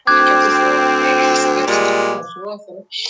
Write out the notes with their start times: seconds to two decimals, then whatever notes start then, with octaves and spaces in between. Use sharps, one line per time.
0.07 D2 C4 D6 F#6 G#6
1.67 A#2 G3 G#3